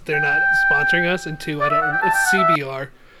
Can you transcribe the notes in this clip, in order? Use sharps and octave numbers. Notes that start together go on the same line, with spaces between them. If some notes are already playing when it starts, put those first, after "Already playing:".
G5
D5
E5
F#5
G5
A5
G5
F#5
E5